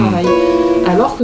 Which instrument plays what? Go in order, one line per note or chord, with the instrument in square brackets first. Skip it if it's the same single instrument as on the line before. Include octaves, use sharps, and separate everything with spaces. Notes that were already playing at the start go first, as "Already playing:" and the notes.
[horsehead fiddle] A#3 E4 [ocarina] F4 [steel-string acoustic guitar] B4 C#5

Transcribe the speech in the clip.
travail. Alors que